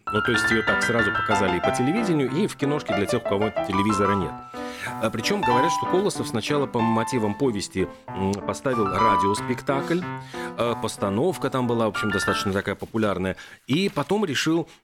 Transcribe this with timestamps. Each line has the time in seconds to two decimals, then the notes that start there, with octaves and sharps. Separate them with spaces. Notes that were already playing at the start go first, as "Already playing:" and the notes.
0.07 E6
0.16 F6
0.25 G6
0.34 A2 F6 A6
0.44 A6
0.51 G6 B6
0.67 B3 F6 A6
0.72 G3
0.82 G6 B6
0.99 A2 F6 A6
1.15 E6 G6
1.31 G3 B3 F5 A5
1.48 F5 A5
1.64 C3 E5 G5
1.96 F3 B3 D4
2.28 C3
2.60 F3 B3 D4
2.89 E5
2.92 E3 D5 F5
3.09 D5
3.25 A3 E5
3.29 C4
3.41 D5 F5
3.56 E3 E5 G5
3.73 B5 D6
3.89 A3 C4 C6 E6
4.01 E6
4.05 B5 D6
4.21 B2
4.54 B3 D4
4.87 B2
5.19 B3 D4
5.43 A5
5.50 D3 G5 B5
5.83 G3 B3 D4
6.15 D3
6.47 G3 B3 D4
6.79 E3 A5 C6
7.11 A3 C4
7.44 E3
7.76 A3 C4
8.08 B2
8.41 A3 D4
8.73 B2 D6
8.86 E6
8.98 B5 D6
9.05 A3 D4
9.37 C3
9.70 F3 B3
10.02 C3
10.34 F3 B3
10.67 B2
10.98 B3 D4
11.31 B2
11.63 B3 D4
11.95 B2 D6 F6
12.11 F6 A6
12.22 A6
12.27 A3 D4 E6 G6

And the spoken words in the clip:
Ну, то есть ее так сразу показали и по телевидению, и в киношке для тех, у кого телевизора нет. А Причем говорят, что Колосов сначала по мотивам повести поставил радиоспектакль, э, постановка там была, в общем, достаточно такая популярная популярная, и потом решил